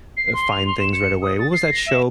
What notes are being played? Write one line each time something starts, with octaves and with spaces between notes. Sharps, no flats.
C7
C6
F7
C6
E7
C#7
D#6
A6
C7
A#6
E5